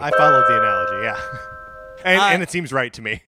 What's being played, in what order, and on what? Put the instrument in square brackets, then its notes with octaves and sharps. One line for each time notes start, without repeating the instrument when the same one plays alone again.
[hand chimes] C5 D#5 E6 G6